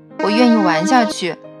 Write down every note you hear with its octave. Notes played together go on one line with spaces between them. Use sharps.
D#4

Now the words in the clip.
我愿意玩下去，